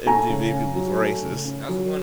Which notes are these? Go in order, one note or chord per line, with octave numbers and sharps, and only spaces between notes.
A3 G#5 A#5
C#3
C#4
F#3
A3
C#3
C#4
F#3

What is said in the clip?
MTV people was racist. That's the one